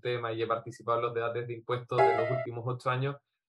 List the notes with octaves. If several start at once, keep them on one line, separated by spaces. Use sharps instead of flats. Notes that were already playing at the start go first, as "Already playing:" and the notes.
G4 C#5 E5 F5 G#5
D#5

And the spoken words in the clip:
temas y he participado en los debates de impuestos de los últimos ocho años,